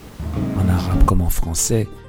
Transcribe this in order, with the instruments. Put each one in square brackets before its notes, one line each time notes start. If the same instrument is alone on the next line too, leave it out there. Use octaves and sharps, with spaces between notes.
[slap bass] D#2 G#2
[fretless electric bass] G#2 [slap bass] C3 F#3 A#3
[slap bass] A2 A3
[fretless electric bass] F1 [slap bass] C3 F#3 G#3
[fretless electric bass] G1 D#2 C#4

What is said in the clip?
En arabe comme en français,